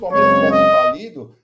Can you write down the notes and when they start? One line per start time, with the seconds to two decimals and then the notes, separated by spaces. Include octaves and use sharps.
0.12 F#2 C#3 G#3 C4 C#5
0.49 D#5